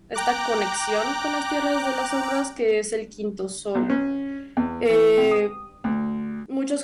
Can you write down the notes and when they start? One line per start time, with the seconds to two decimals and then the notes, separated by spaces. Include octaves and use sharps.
0.14 G5 A#5 D6 F#6
3.75 B1
3.90 C#4
4.57 E2
4.89 E3
5.17 C2
5.31 D#6
5.84 D2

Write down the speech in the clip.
esta conexión con las tierras de las sombras que es el quinto sol. Eh, muchos